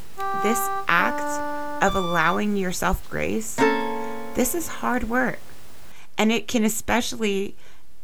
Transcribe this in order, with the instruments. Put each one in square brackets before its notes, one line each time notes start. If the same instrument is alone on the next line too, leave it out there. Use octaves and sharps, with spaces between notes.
[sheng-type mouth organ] G4
D4
D6
[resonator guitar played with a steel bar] A#3 C4 C#4 D#4 A4 A5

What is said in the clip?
This act of allowing yourself grace, this is hard work. And it can especially